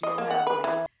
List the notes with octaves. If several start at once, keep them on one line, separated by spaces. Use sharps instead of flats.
D#5
A#3
F#5
B4
E3